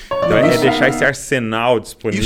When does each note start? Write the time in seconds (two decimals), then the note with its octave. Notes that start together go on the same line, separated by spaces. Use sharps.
0.11 C#5
0.22 D5
0.32 D#5
0.43 D#3 E5
0.62 B3
0.68 F5
0.80 B3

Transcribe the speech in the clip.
Então não, é, é isso, é deixar esse arsenal disponível.